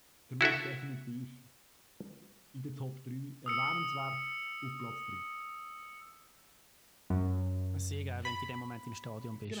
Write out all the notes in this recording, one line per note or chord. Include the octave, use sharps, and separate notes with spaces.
E4 F#4 A4 E5
D#6 E6 C#7
F#2
B5